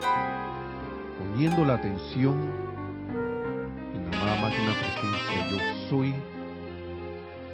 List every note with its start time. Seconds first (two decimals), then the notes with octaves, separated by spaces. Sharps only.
0.01 C5 F#5 G5 B5
1.47 G4 G#5
2.22 F#4
3.12 A#4
4.13 G#3
4.27 F#3
4.38 G#5
4.52 A3
4.67 D4
4.83 G4
4.97 D#5
5.13 C4
5.28 A3
5.40 E5
5.58 A4